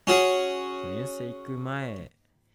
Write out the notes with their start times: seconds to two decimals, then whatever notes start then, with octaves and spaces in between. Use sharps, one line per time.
0.07 C#4 F#4 G#4